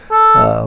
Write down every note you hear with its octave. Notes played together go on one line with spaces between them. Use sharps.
A4